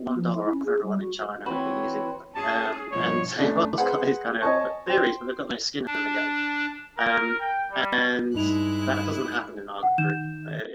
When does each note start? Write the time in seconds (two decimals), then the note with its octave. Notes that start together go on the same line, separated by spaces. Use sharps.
0.03 B3
0.17 F3
0.35 E4
0.52 C#4
0.65 G#4
0.83 G3
1.01 F#4
1.46 E3 C4 F#4 B4 C#5
2.35 C#4 G#4 A5
2.91 G2 B2 F3 C#5
3.38 F#2 A3 D4
3.78 G#3 G#4 B4 C5 F#5
4.42 C#5 D#5 G#5 A5 C#6
4.86 C5 G5
5.87 D4
6.98 A#4
7.39 G5
7.70 G3
8.35 G2 G#3 D#4 E4 D#5 F#6 F7
9.83 F#5
9.98 D#3 G6 E7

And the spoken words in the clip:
one dollar off everyone in China, it'd be easy. Um, and so everyone's got these kind of theories, but they've got no skin in the game. Um, and that doesn't happen in our group. Uh,